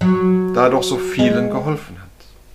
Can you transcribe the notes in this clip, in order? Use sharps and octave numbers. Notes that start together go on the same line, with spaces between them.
F#3
G#3